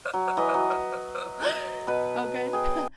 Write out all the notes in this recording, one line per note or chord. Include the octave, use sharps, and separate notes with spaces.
F#3
E3 D#5 E5
F#3
B2 B4
G#4 G5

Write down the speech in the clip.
OK。